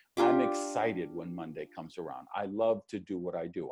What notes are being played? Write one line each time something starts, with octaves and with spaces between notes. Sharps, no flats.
D4 F4 G4 D6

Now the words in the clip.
I'm excited when Monday comes around. I love to do what I do.